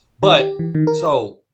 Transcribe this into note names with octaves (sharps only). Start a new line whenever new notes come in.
D#3
G4
E3
D#3
A#4